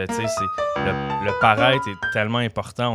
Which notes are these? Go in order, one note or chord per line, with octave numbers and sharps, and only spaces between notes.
A#3
E5
D#6
D5
C#2
A5
B4
F6
C#4
B5
G6